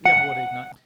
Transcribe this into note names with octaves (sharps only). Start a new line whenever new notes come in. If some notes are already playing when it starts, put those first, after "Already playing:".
F#5